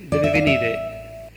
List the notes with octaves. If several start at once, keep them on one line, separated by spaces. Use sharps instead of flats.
D5
E5
F5
E5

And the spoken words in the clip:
deve venire